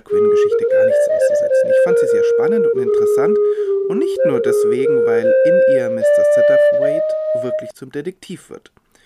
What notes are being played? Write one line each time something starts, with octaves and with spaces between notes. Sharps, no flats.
G#4
A#4
A#4
C5
D5
D#5
C5
D5
C5
D5
C5
A#4
A#4
G4
G#4
G#4
G4
C5
A#4
G#4
G#4
A#4
C5
D5
D5
D#5